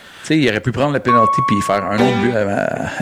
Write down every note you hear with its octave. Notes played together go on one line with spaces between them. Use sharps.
C#6
G3 B3